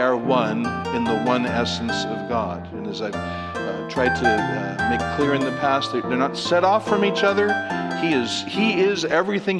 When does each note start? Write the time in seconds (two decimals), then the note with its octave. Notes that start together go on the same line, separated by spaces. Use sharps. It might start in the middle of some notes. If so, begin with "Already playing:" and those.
Already playing: F4
0.23 D3 F3 A3
0.64 F2 G4
0.85 A#4
1.06 D3 G3 E5 G5
1.26 F5 A5
1.47 F2 F5 A5
1.89 D3 G3 E5 G5
2.30 F2
2.72 E3 A#3
3.13 F2 D5 F5
3.55 E3 A#3 C5 E5
3.96 E2 A5
4.06 G5
4.15 F5
4.24 E5 G5
4.37 C3 E3 F5 A5
4.79 E2 E5 G5
4.99 D5 F5
5.20 C3 E3 C5 E5
5.41 D5
5.62 A2
6.04 F3 A#3 E4 A#4
6.45 A2 C5
6.87 F3 A#3 E4 A#4 C5 E5
7.17 G5
7.28 G2 D5 F5
7.48 E5 G5
7.70 F3 C4 E4 G4 F5 A5
7.91 E5 G5
8.11 G2 F5 A5
8.53 F3 C4 E4 G4
8.94 E3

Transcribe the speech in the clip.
are one in the one essence of God. And as I've uh, tried to uh, make clear in the past, they're not set off from each other. He is, he is everything